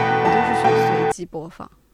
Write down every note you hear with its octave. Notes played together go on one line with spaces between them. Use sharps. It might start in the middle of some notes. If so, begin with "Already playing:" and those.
Already playing: E2 B2 A3 F#5 G5 B5
E2 A5
B2 A3 G5